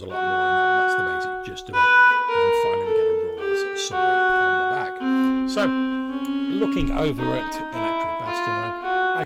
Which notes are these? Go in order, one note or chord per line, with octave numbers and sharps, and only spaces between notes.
F#4
B4
A#4
A4
G4
F#4
C4
C4
C#4
D#4
E4
F4
F#4